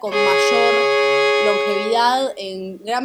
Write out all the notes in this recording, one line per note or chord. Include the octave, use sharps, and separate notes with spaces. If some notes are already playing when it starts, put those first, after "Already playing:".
G#4 C#5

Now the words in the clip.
con mayor longevidad en Gran